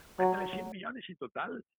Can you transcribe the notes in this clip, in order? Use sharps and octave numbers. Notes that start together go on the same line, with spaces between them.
F#3